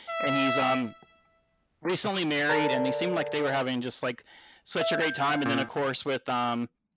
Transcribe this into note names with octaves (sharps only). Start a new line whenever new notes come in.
E5
D3 A#4 A5
E5
G6
F5
A#2